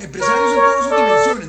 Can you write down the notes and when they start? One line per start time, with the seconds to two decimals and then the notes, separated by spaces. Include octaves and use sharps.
0.21 A#4 C#5
0.56 C#5
0.90 A4 D5
1.09 D5